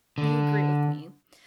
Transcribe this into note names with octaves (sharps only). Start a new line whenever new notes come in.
D3